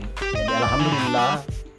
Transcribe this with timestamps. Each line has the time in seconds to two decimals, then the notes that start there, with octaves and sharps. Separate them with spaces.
0.22 G4
0.35 D#5
0.48 C4
0.62 D5
0.79 E3
0.92 A2
1.07 D4
1.19 G3